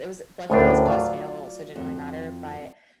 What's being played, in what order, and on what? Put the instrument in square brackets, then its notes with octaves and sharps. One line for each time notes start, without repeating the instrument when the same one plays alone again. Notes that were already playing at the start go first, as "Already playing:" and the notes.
[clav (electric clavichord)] D2 A2 D4 [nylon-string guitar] A3 C#4 A#4
[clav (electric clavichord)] F#3 F4 F5 [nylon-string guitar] D5
[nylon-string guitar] F2